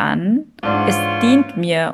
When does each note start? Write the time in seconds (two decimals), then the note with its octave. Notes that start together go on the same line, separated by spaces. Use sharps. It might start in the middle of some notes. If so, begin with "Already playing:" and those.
0.63 G#2 E3 D4 F4 C#5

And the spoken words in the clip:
an. Es dient mir